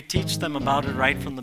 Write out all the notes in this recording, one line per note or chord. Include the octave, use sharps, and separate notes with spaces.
G#2 D#3 F3
D4
F1 A#2 G#3
E2 G#2 G#3 A#3
B1 F#2 C3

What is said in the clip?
teach them about it right from the